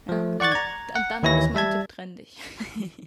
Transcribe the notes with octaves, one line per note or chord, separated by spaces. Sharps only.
F3 A3
D5 F#5 C#6 F#6 A6
A#5 G#6
F#5
D#2 E3 E4 C#5 A#6
G3 E5 A5 G#6